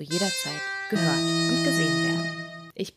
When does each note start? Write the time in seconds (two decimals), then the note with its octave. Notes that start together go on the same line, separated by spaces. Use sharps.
0.11 C5
0.50 G4
0.95 E3 D#5